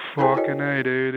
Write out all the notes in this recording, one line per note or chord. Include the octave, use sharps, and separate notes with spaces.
E4 G#4 A4 C5 G5 G#5
E4 F#4 A#4 C#5 D#5